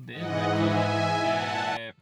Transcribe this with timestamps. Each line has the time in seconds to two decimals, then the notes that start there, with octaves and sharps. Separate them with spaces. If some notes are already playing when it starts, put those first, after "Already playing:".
0.12 G#2 E3 D#5 F#5
0.50 E5 G#5
1.26 F#5 A5